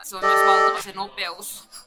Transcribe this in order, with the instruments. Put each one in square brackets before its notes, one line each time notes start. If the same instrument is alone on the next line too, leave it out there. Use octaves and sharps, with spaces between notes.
[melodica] G4 A4 D5 D#5